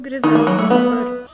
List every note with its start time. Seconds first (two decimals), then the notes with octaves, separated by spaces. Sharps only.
0.24 D#3
0.35 A#3
0.47 F#3
0.59 A3
0.70 B3